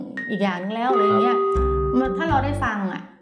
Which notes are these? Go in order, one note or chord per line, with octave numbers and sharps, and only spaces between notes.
A#6
G4 D#6
C2 D3
F#3 G3
G1 G2